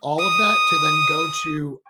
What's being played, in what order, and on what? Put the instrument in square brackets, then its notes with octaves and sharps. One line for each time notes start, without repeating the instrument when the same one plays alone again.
[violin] D#6